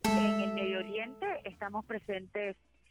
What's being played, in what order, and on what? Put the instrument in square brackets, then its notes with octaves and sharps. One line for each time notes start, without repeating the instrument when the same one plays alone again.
[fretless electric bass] G#3 A3 [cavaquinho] A4 E5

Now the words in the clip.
en el Medio Oriente, estamos presentes